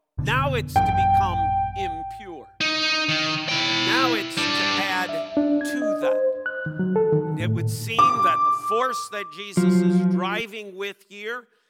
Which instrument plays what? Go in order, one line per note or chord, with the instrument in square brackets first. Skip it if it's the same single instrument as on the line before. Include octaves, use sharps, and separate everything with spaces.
[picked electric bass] F1 B2 D3
[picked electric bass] A1 F#2 A#2 [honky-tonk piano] G5
[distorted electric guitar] D#4
D#3
E4 G5
G3 D4
[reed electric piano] E5
D4
G#6
D#5
C5
F#6
D#3
F#3
A4
D#3
A2
A#2
[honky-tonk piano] D6
[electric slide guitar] F3 [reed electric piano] F#3